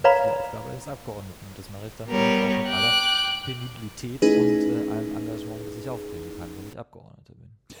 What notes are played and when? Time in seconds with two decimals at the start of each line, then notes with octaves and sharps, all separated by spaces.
0.04 B4 C#5 D5 F5 A#5 B5
2.08 G3 B3 A#4 C#5
2.68 G5 D6 F#6
4.22 A3 C#4 D#4 E4 G#4 B4